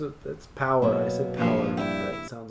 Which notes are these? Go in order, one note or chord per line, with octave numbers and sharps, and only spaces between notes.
B2 F#3 A#3
G2 A#2 F3
G2 E4 E5 G5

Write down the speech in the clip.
a, it's power. I said power, but it sounds